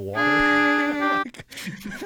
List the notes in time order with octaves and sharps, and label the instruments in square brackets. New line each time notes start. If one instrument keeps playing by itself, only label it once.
[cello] D4 [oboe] G#4
[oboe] G4